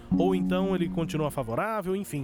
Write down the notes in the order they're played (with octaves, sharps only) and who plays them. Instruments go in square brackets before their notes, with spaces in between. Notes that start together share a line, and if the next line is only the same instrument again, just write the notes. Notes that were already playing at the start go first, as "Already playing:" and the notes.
[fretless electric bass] F#3 C#4